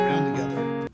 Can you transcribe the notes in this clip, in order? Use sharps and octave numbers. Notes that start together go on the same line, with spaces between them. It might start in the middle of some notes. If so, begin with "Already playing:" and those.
Already playing: F#3 G#4
C#3
C#3
A#3